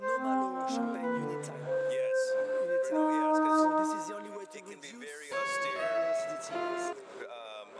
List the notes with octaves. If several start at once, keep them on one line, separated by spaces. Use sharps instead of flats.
C5
C4
C4
A#3
B4
D3
C5
D#4
C#5
E5
F4